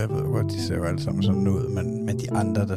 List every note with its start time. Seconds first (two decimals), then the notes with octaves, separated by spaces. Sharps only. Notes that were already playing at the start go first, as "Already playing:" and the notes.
0.09 D3 G4
0.34 G2 E4
0.58 B3
0.83 D3
1.09 G3
1.24 A4
1.33 B2 G4
1.58 B2
1.82 A3
2.07 B2
2.31 A3 E4 A4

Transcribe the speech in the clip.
Jeg ved godt, de ser jo alle sammen sådan ud, men, men de andre, der